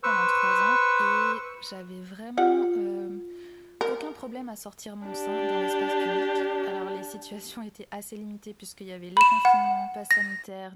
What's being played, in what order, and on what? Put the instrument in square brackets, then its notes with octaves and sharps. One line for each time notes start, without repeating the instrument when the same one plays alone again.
[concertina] B4 C5 C#6 E6
[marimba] F4 [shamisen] G4 F#5
[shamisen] A#4
[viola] D4 G4
[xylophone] B5 E7
F#5
A#6